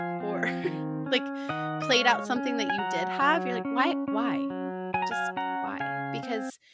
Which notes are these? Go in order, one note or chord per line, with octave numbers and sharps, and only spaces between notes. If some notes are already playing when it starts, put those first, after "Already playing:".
Already playing: F3 F5 G#5
C4
D#3
C#4
D#3 D#5 F#5
D#5
G#3 C#5 F5
C#4
G#5
F#3 F#5 A#5
F#3
C#4
C#4
F#3
F#3 G#5
A#5
F5 G#5
C#4 F#5 A#5
C#3 F5 G#5
C4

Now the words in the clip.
or like played out something that you did have, you're like, why? Why? Just why? Because